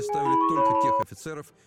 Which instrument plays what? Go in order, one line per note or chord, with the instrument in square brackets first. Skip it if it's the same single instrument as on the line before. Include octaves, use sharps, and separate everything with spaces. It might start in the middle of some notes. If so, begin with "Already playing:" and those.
Already playing: [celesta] G#4
G#5
E4 B5
C#6
C#5 B5
A5
B5